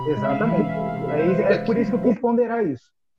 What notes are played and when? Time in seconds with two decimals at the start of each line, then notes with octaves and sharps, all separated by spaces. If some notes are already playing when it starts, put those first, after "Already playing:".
Already playing: C3 B5
0.10 B5
0.16 G#3
0.24 E5
0.29 F5
0.43 E3
0.49 E5
0.64 F5
0.69 C#4 E5
0.88 F5
0.95 C3
1.08 E5
1.19 G#3 C5
1.27 B4